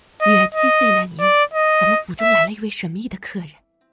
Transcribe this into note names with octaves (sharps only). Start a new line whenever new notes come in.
D#5
D#5
D5
D#5
E5